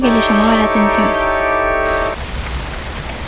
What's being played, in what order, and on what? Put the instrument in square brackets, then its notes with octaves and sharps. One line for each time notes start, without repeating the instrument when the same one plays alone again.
[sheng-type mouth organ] D#4 E4 G4 A4 C#5 D5